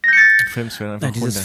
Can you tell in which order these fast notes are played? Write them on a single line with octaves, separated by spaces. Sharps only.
A#6 G6 C#7 A6